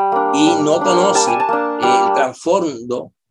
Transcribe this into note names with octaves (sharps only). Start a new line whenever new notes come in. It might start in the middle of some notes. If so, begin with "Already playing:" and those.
Already playing: G3
A#3 D4
G3
A#3 D4
G3 A5
G#5
A5
A#3 D4
G3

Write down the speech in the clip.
y no conocen el trasfondo,